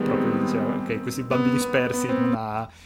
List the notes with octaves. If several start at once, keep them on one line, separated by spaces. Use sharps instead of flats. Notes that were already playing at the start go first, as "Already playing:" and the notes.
Already playing: D#3 G3 G#3 B3
C4
B3
B3
B3
C4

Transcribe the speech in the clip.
Proprio dicevo, ok, questi bambini spersi in, una,